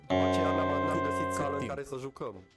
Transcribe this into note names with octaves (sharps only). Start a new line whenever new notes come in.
F#2 C5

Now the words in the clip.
După aceea n-am, n-am Cât- găsit cât sală în timp? care să jucăm.